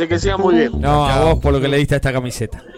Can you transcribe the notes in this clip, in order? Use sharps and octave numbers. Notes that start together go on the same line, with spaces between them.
G2
G1
G3
A#3
D2
A#1
G1
B1
D2